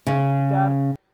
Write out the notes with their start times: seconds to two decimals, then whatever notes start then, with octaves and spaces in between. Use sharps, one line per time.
0.07 C#3